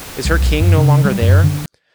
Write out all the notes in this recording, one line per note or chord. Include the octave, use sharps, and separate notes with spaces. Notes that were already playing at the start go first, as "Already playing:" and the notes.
C2
A#1
F#2
C#3
G3
F#2
D3